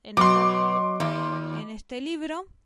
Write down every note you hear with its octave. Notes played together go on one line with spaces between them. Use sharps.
B2 F#3 C6 D6
D#2 F4